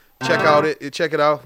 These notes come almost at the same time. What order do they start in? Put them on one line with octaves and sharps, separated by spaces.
C3 A#3 A3 A2 G3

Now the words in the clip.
check out it. Check it out.